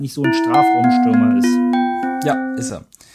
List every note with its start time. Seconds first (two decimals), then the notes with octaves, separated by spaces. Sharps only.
0.24 E4
0.54 F#5
0.84 B3
1.14 B3
1.44 F4
1.73 G5
2.03 C4
2.32 C4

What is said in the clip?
nicht so ein Strafraumstürmer ist? Ja, ist er.